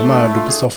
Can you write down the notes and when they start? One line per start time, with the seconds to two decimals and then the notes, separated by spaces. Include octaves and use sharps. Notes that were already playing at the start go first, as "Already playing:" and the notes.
Already playing: A3 A4
0.12 D4
0.24 E4
0.36 F4
0.49 G#4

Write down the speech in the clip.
mal, du bist doch